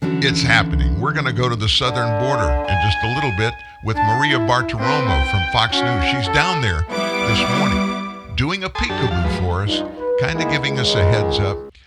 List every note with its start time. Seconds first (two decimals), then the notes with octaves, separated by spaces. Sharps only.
0.02 D3 E3 C#4 F#4
1.84 D3
2.66 G#5
3.94 D4 A5
4.26 E4
4.78 C4 B4
5.09 G5
5.72 C#4 F#4
6.26 A4
6.91 G3 B3 E4 D6
8.75 A4 G#5 A5 C6 D#6
8.90 F#2 D4 G4 A4 A5
9.11 F3 F5
9.24 F#2 F3 G#3 B4
9.66 G2 F3 D#4
9.98 B4
10.33 G#3 A#3 B3 D#4 E4
10.66 C#2 D#3 G#3